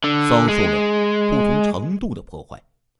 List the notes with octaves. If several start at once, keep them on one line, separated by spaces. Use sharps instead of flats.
D3
G#3